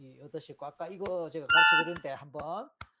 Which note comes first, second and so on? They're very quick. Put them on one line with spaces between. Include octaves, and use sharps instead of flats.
F6 F#6 A5